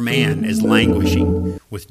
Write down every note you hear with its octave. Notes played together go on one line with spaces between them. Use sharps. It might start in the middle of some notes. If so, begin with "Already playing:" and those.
D#3 B3 G#4
A3
A3 C#4 E4 A#4 B4
F2 F#3 B3 D4 A4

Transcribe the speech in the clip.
man is languishing with